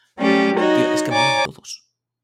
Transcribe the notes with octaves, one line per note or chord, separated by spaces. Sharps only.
F#3 G3 A3 C#4 G4
D#4 F#4 C#5 D#5
C#5 D5 G#5 A#5 D6